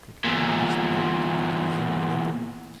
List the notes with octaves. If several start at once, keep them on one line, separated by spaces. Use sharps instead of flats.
E2 A#2